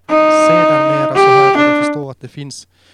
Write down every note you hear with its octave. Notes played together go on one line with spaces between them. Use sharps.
D#4
G4
D4